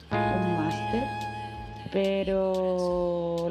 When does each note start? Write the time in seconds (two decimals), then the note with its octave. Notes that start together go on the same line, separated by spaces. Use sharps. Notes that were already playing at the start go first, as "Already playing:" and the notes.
0.11 A2 G#3 F4 G#5